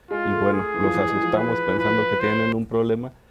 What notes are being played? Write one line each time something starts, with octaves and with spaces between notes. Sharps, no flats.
G#3 F4
A3
A3 G#4
E3
F3
E3
G#3
E3
F3
B4
E3
F3 B4
C5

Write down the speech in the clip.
y bueno, los asustamos pensando que tienen un problema